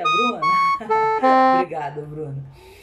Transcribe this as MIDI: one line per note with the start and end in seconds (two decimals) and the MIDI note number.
0.05 0.29 87
0.42 0.74 85
0.90 1.18 69
1.22 1.61 60